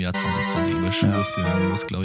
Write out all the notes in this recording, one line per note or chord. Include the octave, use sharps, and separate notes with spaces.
G3 B4 A#5 C6 B6
E4
D#5 D6
E3 A#4 D7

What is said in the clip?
Jahr 2020 über Schuhe ja. führen muss, glaube